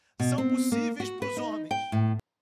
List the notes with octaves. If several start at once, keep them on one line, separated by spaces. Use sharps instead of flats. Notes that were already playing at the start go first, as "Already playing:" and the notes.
B2
C4
A#3
F#4
B4
D#4
G5
A2